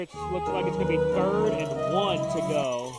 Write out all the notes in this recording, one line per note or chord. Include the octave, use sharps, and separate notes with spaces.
D#2 G#4
D#3 F#3 C#4 A#4
D#2 B4
D#3 F#3 C#4 A#4
C#2 E5
C#3 F#3 D#5
C#2 E4
C#3 F#3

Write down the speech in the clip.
It looks like it's going to be third and one to go.